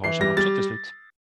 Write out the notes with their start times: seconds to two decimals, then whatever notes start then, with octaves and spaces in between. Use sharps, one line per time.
0.04 E3 C7
0.21 G3 A#6
0.37 G3 A6